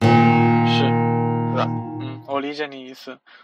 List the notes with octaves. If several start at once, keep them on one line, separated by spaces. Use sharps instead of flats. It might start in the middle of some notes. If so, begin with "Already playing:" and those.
A#2 D#3